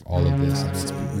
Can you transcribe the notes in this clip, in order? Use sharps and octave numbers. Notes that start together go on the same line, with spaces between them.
C#3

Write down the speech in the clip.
all of this. I know it's Absolutely.